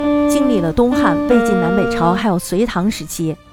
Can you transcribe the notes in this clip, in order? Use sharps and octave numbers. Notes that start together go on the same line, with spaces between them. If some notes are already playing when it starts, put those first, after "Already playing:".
Already playing: D4
D4
A#3